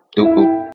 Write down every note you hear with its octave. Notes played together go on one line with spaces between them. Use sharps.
E4
E5
E4
G5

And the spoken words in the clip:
eu, eu,